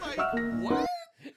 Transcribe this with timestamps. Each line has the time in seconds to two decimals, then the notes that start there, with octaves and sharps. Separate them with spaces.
0.17 D#5 E5 F#5 C#6 E6 F6
0.33 A#3 A#6
0.52 A#2
0.70 C#4 D#4 A#4 B4 F#5 C6